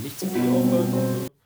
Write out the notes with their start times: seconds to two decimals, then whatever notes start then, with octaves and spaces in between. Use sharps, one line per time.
0.22 F#3
0.35 B2
0.50 C4
0.64 C4
0.78 B2
0.93 C4